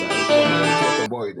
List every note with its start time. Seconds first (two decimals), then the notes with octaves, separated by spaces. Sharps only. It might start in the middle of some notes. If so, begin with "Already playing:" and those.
Already playing: E4
0.10 G4
0.29 D4
0.45 E3
0.63 G4 A4
0.81 E4